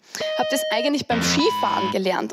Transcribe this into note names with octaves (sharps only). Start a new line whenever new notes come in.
D#5
F2
G#2 B5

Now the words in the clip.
habe das eigentlich beim Skifahren gelernt.